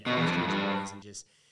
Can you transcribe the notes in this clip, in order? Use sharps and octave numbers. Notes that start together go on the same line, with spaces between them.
B2
E2
F2
F2
G2